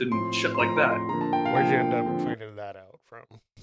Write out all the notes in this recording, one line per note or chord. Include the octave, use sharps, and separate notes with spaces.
A2 F3 C4 C6
C6
A2 F3 C4 A#5
A#5
C6
D3 F3 A#3 A#5
A5
G5
F5
D3 F3 A#3 G5
D3 F3 C4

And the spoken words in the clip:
and shit like that Where'd you end up finding that out from?